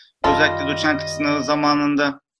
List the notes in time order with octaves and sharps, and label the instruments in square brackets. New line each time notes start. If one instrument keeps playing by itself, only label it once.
[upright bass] F#2 D#3 [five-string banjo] G3 F4 [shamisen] A4 [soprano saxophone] D#5